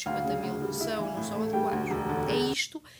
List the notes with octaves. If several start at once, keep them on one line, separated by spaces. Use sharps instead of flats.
D2 F5
C#3
D2
G3
E4
E3
A2
A3
G3 G5
D2
E1
D3
E2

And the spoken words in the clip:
50 mil são ou não são adequados. É isto